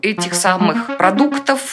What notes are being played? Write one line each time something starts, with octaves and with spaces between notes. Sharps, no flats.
F3
F3
F#3
G#3
A#3
C#4
D#4
C#4
C#4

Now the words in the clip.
этих самых продуктов,